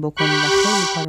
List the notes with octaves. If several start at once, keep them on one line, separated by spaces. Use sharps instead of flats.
G4 G5 B5 C#6 F#6